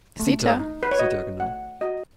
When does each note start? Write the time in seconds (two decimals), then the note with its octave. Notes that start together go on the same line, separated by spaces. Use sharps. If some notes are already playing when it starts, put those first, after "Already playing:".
0.20 A3
0.59 D#4
0.83 B4
0.91 C#5
0.99 F#4 D#5
1.40 A3 F#5
1.81 F#4 D#5